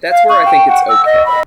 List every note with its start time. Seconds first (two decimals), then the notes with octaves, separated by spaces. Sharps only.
0.11 F5
0.29 C#6
0.45 G5
0.68 F#5
0.89 E6
1.06 D#5
1.26 B5